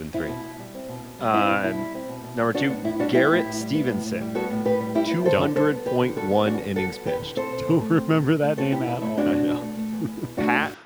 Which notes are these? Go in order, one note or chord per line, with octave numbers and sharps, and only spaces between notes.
C4 E4
B2
B2
G3
C4
B2
B2
G3
C4 E4
B2
B2 E4
G3
C4
B2
B2
G3
B3 D4 F#4
A2 D4
A2 E4
G3 D4 F#4
B3 E4 G4
A2
A2
G3
B3
A2
A2
G3
B3 F#4 A4
A2
A2 G4 B4
G3
G3 E4 G4
B3
E2 A4 C5
D3
G3 A4 C5
B3
E2 G4 B4
D3
G3 F#4 A4
B3
E2 D4 F#4
D3
G3 F#4 A4
B3
E2 G4 B4
D3
C4 A4 C5
B2
B2
A3
C4
B2
B2
A3
C4 F#4 A4
B2 E4 G4
B2 E4
A3 E4
C4 D4 F#4
B2
B2
A3
A3
E2
E2
B2
A3 D4 F#4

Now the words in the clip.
and three. Um number two, Garrett Stephenson, two hundred point one innings pitched. Don't remember that name at all. I know. Pat